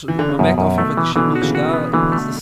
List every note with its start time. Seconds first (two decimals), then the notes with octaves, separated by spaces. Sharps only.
0.08 E3
0.19 D3
0.29 C#3
0.39 F#2 B2
0.58 F#2
0.78 A3
0.97 E3
1.16 B2 D3 E3
1.35 F#4
1.42 C#3 E3
1.55 F#4
1.73 B3
1.93 B2 D3 E3
2.12 A3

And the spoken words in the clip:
schon- man merkt auf jeden Fall, die Chemie ist da. Es- Das